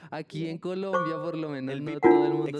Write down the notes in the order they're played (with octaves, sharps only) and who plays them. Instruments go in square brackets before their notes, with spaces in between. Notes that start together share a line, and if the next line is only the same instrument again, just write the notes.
[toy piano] C5 C#6 D6
D4 E4 F4 A#4 F#5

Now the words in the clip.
aquí en Colombia por lo menos no todo el mundo